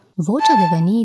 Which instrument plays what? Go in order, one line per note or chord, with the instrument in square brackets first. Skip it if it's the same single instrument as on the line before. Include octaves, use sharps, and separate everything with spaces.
[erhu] A5